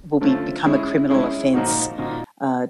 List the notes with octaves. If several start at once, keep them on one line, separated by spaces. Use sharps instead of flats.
D3 F3 A3 C#4 F4
G#3 C#4 E4 G#4
G#3 C#4 E4 G#4
A#2 F3 A#3 D#4 F#4
A#2 F3 A#3 D#4 F#4